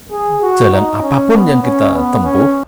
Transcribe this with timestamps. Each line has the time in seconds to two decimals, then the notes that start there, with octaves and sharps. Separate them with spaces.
0.11 G#4
0.42 F#4
0.72 D#4
1.02 C#4
1.33 B3
1.63 C#4
1.94 B3
2.24 C#4